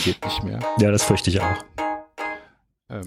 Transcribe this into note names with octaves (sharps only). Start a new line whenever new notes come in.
D#3 G#3 D#4
D#3 G#3 D#4
D#3 G#3 D#4
D#3 G#3 D#4 G#4
D#3 G#3 D#4 G#4
D#3 G#3 D#4 G#4